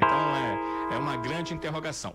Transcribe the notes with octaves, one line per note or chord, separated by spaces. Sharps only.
E4 G#4 A#4 C5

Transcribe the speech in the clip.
Então é, é uma grande interrogação.